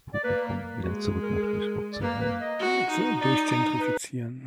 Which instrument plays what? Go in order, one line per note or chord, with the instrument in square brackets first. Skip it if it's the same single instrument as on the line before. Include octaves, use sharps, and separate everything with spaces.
[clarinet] D5
[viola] A#3 [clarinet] B4
[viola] G#3 [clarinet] F#4
[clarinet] G#4
A#4
G#4
A#4
D5
[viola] A#3 [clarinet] B4
[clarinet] B4
D#5
[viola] F#4
D#4
[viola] D#4 [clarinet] D5
[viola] D#4
[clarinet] B4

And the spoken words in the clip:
Publikum wieder zurück nach Duisburg zu holen. So, durchgentrifizieren.